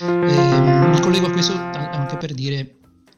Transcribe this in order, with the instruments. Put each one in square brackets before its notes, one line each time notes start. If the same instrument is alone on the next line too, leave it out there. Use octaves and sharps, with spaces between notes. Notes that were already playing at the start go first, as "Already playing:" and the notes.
Already playing: [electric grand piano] F3
F4
F3
F4
C3
F4
F3
F4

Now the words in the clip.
Eh, mi collego a questo anche per dire